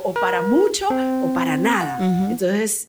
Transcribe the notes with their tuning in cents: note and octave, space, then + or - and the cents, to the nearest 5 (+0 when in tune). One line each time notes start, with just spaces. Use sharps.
A#4 +40
C4 -10
F#5 -25